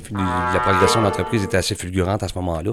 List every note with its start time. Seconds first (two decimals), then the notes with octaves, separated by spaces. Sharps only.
0.16 B2
0.80 A#3 A4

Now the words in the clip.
Puis la progression de l'entreprise était assez fulgurante à ce moment-là.